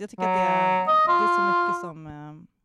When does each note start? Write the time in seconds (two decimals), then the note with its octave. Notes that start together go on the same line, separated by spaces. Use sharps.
0.20 F#3
0.88 D#5
1.08 F4